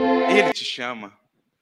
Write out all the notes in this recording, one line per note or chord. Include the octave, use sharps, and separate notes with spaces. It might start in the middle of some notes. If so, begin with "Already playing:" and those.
Already playing: C4 F4 A4
E5 F#5